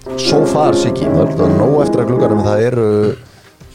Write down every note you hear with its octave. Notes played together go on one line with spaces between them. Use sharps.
C3
F3 G#3 C#4 F4
C3
F3 G#3 C#4 F4
C3
D#3 G#3 C#4 E4
C3
D#3 G#3 C#4 E4
C3
E3 G#3
C3
E3 G#3
B2